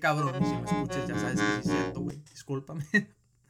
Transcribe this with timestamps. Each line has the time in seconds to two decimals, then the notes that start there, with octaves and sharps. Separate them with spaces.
0.17 D#3
0.25 F3
0.32 F#3
0.40 A#1 G#3
0.64 G#3
0.71 A#1
0.87 F#3
1.03 F3
1.10 G#2
1.34 A#1 G#2
1.65 A#1 F#2
1.95 F3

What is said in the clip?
cabrón, y si me escuchas ya sabes que sí es cierto, güey, discúlpame.